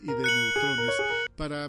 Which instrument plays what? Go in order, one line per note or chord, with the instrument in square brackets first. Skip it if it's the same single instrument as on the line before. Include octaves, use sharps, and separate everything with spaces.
[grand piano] A#4
[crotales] F#6 C#7 F#7
[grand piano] G#4
A#4
C#5
G#4
A#4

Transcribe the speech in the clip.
y de neutrones para